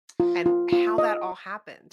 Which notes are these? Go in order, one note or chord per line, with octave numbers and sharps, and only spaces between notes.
F4
F4
F4
D#5